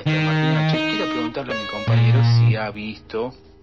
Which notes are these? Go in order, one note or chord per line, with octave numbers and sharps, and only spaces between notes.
D#3
D#4
C#5
A#2